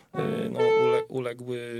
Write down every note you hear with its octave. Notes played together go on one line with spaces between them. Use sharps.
C#3 F#3 A3 F#4
A4